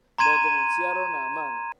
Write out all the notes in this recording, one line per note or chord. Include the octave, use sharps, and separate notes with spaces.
A#5 C6 G#6 D#7 E7